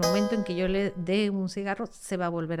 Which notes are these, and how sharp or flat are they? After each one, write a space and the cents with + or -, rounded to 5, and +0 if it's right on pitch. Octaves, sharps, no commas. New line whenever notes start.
B4 +35 D#5 +5 G#5 -25